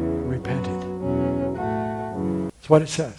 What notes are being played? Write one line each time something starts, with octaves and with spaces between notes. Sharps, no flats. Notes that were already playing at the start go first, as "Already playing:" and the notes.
Already playing: E2 C#3 E3
F#2 F#3 B3 F#4
E2 B2 F#3 C#4
A2 A3 F#4
F#2 C#3 E3